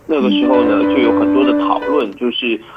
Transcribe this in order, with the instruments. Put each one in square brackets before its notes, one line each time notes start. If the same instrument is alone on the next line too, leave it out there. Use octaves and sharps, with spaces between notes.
[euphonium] D4
[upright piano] D5
B4
C5
B4
B4
D5
B4